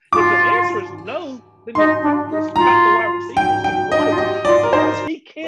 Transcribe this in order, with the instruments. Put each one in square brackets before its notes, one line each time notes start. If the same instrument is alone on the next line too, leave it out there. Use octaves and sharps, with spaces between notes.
[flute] F4 [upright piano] D6
[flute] D#4 [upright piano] C6
[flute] D4
D#4
[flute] F4 [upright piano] A#5
[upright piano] G5
G5
D#5
[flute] D4
D#4
F4
[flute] G4 [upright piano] D#5
[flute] F4 [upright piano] D5
[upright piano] A#4
[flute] D#4 [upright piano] C5